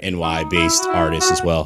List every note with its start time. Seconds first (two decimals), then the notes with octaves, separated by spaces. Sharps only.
0.23 D#4
0.56 E4
0.78 F#4
0.89 E4
1.21 F#4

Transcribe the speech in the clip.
NY based artist as well.